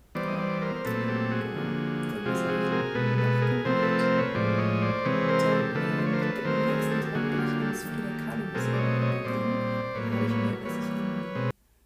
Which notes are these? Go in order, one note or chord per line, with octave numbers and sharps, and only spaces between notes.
E3 G3 B3 C5 D5
D#5
C5 D5
A#4 C5
C5
A#2 F#3 A3 C4 A4 B4
G4 A4
F#4 G#4
D3 F3 A#3
C3 F3 G#3 C4 F4 G4
F#4 G#4
G#4 A#4
B2 G#3 B3 A4 B4
A4 B4
G#4 A#4
C3 F3 A3 C4 A#4 C5
A4 B4
A#4 C5
B4 C#5
A2 F3 G#3 C5 D5
C#5 D#5
C5 D5
C3 E3 G#3 C4 B4 C#5
A#4 C5
G4 A4
D3 F3 A3 A4 B4
C5
C#5
A#4 C5
A4 B4
D#3 F#3 A3 C4 A#4 C5
G#4 A#4
G4 A4
A4
D3 F#3 A#3 F#4 G#4
F#4
F4 G4
G4 A4
D#3 F#3 A#3
B2 F#3 A3 C4 G#4 A#4
D5
C#5 D#5
C#5 D#5
A#2 G3 C4 C5 D5
A2 F#3 A#3 B4 C#5
B4 C#5
B4 C#5
E3 G3 A#3 B4 C#5
B2 G#3 C4